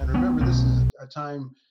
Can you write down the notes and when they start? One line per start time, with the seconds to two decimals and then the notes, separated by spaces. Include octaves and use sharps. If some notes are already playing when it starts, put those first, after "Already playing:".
Already playing: C#2
0.14 B3 C#4
0.41 B1 B2 A#3 C4